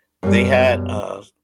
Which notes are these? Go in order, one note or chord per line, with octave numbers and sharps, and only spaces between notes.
F#2 B2 G3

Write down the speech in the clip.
They had uh